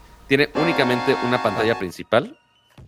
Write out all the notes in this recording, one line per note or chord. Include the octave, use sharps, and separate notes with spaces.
C4 D#4 F#4 D5 F5 G#5 A5